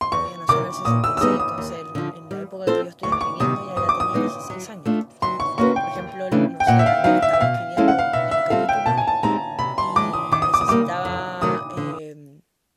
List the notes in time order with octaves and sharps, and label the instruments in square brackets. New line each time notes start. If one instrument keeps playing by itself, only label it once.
[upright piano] C6
[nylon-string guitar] E2 [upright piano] C#6
[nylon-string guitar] C3 D#3 G3 A#3 [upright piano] D6
[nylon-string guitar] A#2 [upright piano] D#6
[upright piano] E6
E6
[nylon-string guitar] G3 B3 D#4 G#4 [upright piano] D#6
[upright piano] D#6
[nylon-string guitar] D#2
D3 F3
G3
C4 F4 A4 C5
[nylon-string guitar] D2 [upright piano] C#6
[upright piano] D6
C#6
[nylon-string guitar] C3 D#3 G3 B3 [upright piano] D#6
[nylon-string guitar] G2 [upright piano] D#6
[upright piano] D6
D#6
[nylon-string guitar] E3 G#3 B3 D#4
F#3
A3 D4 F4
[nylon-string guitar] F#3 [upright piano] C6
[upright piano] C#6
[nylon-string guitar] A#3 C#4 F#4 B4 [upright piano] C#6
[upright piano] G5
[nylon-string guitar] D#2
C#3 E3 A3 D4
[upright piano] G5
[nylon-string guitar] A#2 [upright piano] F#5
[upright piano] E5
F5
[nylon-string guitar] F#3 B3 D#4 [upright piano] F5
[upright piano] E5
E5
[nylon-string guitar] B2 [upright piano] F5
[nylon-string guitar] G#3 C#4 E4 A4 [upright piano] F5
[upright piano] F#5
F5
[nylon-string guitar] B2 [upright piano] E5
[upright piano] E5
[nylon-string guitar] G3 C4 F4 A4 [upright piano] F5
[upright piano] G5
[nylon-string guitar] B2 [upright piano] A5
[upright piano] G#5
A5
[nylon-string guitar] G#3 C4 D#4 G4 [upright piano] A#5
[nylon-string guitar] C3 [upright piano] B5
[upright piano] C6
[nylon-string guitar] D#3 G#3 [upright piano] D6
[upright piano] D#6
[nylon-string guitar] D#3 [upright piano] D6
[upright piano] D#6
D6
D#6
[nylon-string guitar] G3 A#3 [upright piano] D6
[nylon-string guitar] F2
[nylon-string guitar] C3 D#3 F#3 A3 [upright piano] D#6
[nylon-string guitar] D3